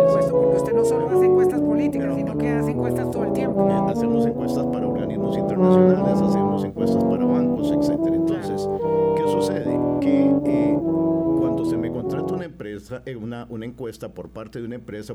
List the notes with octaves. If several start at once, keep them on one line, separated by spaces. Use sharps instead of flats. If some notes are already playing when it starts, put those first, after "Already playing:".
Already playing: D2 C#3 E3 C#5
D2 C#3 E3 B4
E2 C#3 E3 A#4
G2 D3 F#4
F#2 D3 D4
E2 C#3 E3 C#4
D2 D3
E2 B2
E2 C#3 E3 G3
E2 C#3 E3 G3
D2 D3 A#3
E2 C#3 E3 B3
D2 C#3 E3
D2 C#3 E3 G3
G2 D3 F#3
D2 C#3 E3 G3
G2 D3
F#2 C#3 E3 A#3
G2 E3 B3
D2 C#3 E3 D4
F#2 E3 E4
G2 D3 G4
G2 E3 A#4
G2 D3
E2 B2 D4
G2 D3 C#4
D2 C#3 E3 D4
F#2 E3 E4
E2 C#3 E3
E2 B2
F#2 C#3 E3 F#4